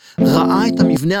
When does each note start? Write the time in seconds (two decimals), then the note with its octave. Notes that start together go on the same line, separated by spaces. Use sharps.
0.18 F3 A3 C4
0.80 F3 A3 C4